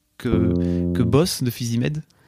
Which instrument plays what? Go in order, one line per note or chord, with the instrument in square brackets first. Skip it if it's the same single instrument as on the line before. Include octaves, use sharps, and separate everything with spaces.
[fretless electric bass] F2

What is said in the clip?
que boss de Physimed,